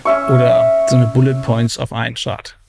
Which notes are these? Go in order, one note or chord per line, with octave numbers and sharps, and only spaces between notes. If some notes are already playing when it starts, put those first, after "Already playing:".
C#4 E5 C#6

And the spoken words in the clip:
oder so eine Bullet Points auf einen Chart.